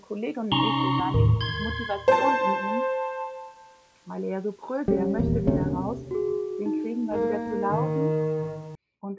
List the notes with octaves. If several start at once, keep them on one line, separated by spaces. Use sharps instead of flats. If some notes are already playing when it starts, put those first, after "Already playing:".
C3 C#4 D#4 A#5 C6 C#6
D#2 A2 D#3
C6 G#6
C5 A5
G3 C#4
D#1 E2 A#3
D2 C3 A3 C#4
F#4 G#4
D#4
A#3
D#3